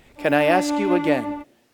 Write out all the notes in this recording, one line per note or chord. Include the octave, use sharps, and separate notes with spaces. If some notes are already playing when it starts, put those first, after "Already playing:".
D4